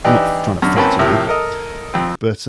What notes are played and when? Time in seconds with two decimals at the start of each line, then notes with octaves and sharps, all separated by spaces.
0.04 E3 D4 D#4 G4
0.62 F#2 D3
0.76 G#1 A#3 C4 C#4 B4 A5
0.99 A2 C3 F3 A#3
1.27 A4 A#4 D#5
1.94 F2 C4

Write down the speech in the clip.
I'm not trying to flatter you. But